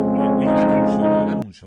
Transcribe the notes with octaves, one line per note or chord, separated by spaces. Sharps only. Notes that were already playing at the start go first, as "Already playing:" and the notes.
Already playing: F2 C#3 G#3 C4
C#4
D#4
D#4